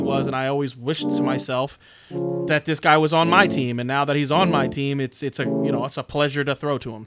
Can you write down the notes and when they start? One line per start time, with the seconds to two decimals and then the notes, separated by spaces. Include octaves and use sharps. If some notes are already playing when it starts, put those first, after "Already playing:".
Already playing: F2 C#3 G3 A#3 E4
1.00 C#3 G3 A#3 D4
2.09 C#3 F3 C#4 F4
3.20 A2 F3 A3 C#4
4.31 F2 D3 F3 A3
5.41 C#3 E3 A3 C#4 G4